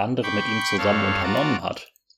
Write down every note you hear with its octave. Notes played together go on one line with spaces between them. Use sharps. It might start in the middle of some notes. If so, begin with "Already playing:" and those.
G5 B5 C#6 D6 G6
G2 A4 C#5 F5
F4 F#4 A5 A#5 D6